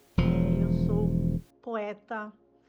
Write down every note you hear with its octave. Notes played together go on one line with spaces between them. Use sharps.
E1 F3